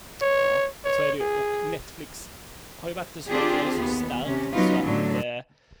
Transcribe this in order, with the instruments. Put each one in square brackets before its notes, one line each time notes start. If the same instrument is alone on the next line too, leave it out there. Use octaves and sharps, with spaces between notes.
[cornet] C#5
C#5
G#4
[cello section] C4 D4 F4 G4 G#4
D#2 B3
C3 C#4
F#3 B3 C#4 D#4 F4 F#4
A2 D3 F#3